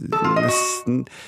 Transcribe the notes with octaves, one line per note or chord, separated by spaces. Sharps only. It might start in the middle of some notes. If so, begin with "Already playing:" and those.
A4
F4
D#5
F#4